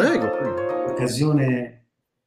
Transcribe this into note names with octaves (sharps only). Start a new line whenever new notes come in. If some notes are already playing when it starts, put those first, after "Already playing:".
Already playing: C#4 C#5
F3 A#3 D#4 D#5
A4
A#4
C5
C#5
F3 A#3 D#4 D#5